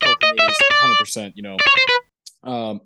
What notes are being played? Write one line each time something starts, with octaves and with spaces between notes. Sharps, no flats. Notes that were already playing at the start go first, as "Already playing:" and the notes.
D#5
D5
D#5
E5
D#5
C#5
D5
D5
C#5
C5
B4